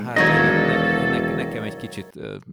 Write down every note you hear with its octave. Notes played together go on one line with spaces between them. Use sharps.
E1 D#3 F#3 A#3 A4 C#5 D#5